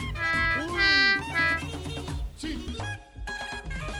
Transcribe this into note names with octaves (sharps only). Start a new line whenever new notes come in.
E4
G4
E4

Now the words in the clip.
¡Uy! ¡Sí!